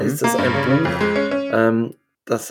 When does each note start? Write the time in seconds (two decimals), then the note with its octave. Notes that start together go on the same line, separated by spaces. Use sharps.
0.24 A#3
0.38 G2
0.54 C#3
0.70 C#3
0.85 F2
1.01 G#3
1.16 C#4
1.31 C#4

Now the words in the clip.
Mhm. ist das ein Buch, ähm, das